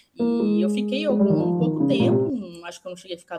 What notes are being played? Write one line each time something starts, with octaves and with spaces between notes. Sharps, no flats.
A#3
G#3
G#3
G3
D#3
F3
D#3
C#3
C3
A#2
C3